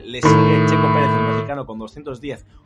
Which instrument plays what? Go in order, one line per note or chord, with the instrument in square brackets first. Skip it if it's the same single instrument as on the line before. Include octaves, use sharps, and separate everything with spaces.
[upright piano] A2 D#3